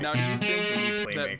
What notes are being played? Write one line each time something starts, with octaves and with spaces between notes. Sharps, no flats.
B2
G#3
G#3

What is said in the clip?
now, do you think We need that playmakers.